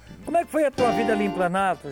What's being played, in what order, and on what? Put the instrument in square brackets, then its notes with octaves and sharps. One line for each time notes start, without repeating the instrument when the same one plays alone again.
[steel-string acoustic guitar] D4 F4 [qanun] G4 A#4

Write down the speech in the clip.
Como é que foi a tua vida ali em Planalto?